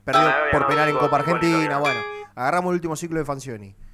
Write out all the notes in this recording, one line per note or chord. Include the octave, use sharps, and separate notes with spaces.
E4 G4 G5 D#6
A4 A#4
G#4 D6